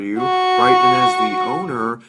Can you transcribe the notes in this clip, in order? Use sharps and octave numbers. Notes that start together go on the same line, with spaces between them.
F#4 C#6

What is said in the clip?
you, right? And as the owner,